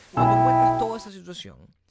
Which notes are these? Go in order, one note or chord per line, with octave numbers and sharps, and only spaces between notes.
B1 E4 G5 G#5 E6